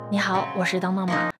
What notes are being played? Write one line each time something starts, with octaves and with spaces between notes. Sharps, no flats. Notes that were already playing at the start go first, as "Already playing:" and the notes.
Already playing: A#2 G#3 C4
C#3 F#3 C4
F3 A#3 C#4 D#4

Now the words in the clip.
你好，我是当当马。